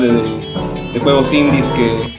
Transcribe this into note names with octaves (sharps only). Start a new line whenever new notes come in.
D#2 D3 G3 A4
F1 F2 D3 F#3
D#2 D#3 F#3 A#4
B4
C5
C#5
D2 C3 E3 G3 C#5
A4
A#4